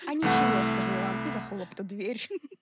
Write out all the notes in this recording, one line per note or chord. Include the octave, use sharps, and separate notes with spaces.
C2 E3 A3 F#5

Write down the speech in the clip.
А ничего, скажу я вам. И захлопну дверь.